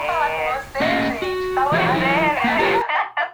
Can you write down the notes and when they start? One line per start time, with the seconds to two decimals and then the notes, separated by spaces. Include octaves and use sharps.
0.80 A3 A#3 C#4 D#5 F#5
1.22 F#4
1.72 E3 F3 F#4 G#4 C#5
1.94 F3 D#4 E4
2.44 A#3 A5
2.59 F4 G4 B4 C#5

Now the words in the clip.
É. falar com você, gente. Pois Saudade. é, né?